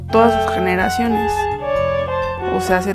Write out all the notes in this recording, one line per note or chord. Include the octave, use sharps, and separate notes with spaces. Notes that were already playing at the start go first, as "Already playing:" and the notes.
A3 G5
F#5
G#4 A5
C#5 D5
C5 A5
F#4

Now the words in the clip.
todas sus generaciones, o se hace